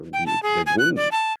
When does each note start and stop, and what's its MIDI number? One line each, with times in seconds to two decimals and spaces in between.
0.13 0.24 79
0.26 0.42 81
0.43 0.62 68
0.66 0.75 80
0.79 0.89 90
0.96 1.09 74
1.12 1.33 81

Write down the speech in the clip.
Und die, der Grund